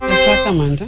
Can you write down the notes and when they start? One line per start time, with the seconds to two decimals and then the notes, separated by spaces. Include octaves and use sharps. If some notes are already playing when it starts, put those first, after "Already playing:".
Already playing: C4 G4
0.11 C5